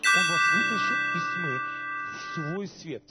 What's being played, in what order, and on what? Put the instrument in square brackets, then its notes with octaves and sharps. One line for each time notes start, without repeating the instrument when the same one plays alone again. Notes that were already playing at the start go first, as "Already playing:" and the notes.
[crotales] D6 F#6 G6 B6 E7